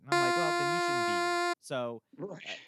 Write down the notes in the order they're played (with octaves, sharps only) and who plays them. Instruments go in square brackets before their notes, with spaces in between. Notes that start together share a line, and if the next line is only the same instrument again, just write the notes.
[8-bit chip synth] F4